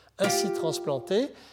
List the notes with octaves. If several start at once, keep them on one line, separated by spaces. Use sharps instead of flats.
F4 G4